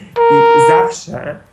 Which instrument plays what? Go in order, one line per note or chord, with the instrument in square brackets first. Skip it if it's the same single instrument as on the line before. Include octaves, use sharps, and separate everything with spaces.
[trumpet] A#4